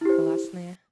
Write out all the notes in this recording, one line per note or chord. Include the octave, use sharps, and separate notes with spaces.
E4 G4 C5